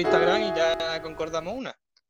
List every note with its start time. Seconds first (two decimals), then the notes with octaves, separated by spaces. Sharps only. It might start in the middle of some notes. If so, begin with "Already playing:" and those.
0.03 E4 F#4 G#4